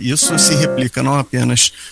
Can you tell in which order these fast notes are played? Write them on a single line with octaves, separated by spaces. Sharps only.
C#4 F4 C3 G3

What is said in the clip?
Isso se replica não apenas